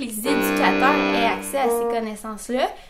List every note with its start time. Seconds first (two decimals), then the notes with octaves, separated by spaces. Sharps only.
0.25 C2 G2
1.64 A#3